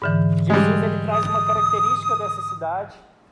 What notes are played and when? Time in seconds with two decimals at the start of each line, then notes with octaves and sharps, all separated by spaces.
0.02 G#2 D3 E3
0.50 G3 G#3
1.10 D#6